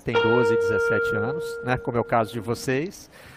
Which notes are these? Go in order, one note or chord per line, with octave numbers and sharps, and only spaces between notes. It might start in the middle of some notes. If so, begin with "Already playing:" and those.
A#4 A#5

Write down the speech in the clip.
tem 12 e 17 anos, né, como é o caso de vocês.